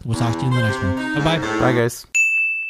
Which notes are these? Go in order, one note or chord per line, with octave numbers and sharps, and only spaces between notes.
E2
C5
C3
D#4
G#2
A2